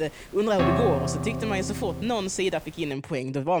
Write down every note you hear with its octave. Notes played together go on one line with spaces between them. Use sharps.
E2 C3 C4 C#5 E5 G#5